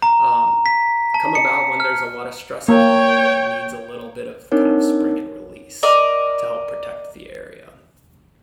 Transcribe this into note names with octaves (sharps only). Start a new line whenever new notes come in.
A#5
B6
A5
C#7
F6
A#3 C#5 G5
C4 D4 D#4 A#4 C#5
A#4 D5 D#5